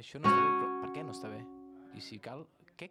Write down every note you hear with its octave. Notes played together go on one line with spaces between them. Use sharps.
C#4 F#4